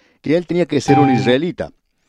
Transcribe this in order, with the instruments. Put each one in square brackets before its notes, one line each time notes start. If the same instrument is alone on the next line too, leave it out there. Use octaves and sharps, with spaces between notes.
[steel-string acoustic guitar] C3 [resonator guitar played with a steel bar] G5